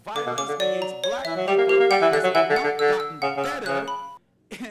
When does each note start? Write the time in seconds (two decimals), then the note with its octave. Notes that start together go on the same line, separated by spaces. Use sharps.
0.16 D3 D6
0.27 B2
0.38 C#3 D6
0.48 D3
0.60 F#3 D5
0.82 A#5
1.04 C#5
1.25 E3 E5
1.36 F#3
1.47 G3 G4
1.58 A#3
1.69 A#3 G4
1.80 A#3
1.91 G3 F#5
2.02 E3
2.12 D3 F#6
2.23 F#3
2.35 E3 F#5
2.50 D3
2.56 F#5
2.64 D3
2.79 D3 E6
3.00 E6
3.22 C#3 F#5
3.37 C#3
3.44 E6
3.66 C#3 F#6
3.88 B5